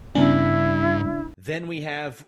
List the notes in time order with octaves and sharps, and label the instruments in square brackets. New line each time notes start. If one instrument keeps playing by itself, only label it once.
[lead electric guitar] G2 [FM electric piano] C#3 D4 [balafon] B3 C#4 [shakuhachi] E4